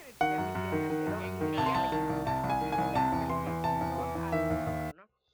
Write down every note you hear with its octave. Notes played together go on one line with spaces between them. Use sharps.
D#3 F#5
F#2
F#2
D#3
D#3
F#2
F#2
D#3
C3 A5
C6
C2 A5
D#3 A5
C2
C3 A5
C2
G#5
D#3
G#5
C2
C3 A5
E2
E3 C6
E2
C3 A5
E2
E3
E2
D#3 E5
D#2
D#2